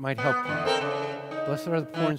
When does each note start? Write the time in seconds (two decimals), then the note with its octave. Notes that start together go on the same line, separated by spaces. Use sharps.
0.18 B3
0.45 D3 E3 B3
0.65 C4 A4 A#4
0.81 C#3
1.31 D#4
1.94 E3 E4